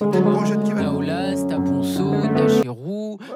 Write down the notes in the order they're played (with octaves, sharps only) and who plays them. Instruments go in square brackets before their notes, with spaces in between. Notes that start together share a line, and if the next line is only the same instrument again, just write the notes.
[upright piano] D3 [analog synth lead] G#3
[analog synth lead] F#3
G#3
[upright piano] A3
F#2
C#4
F#2
D3
[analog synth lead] G#3
A3
[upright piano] A3 [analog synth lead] B3